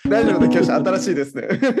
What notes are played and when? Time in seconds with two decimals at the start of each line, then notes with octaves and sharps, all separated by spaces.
0.05 C#4
0.23 D#4
0.41 B3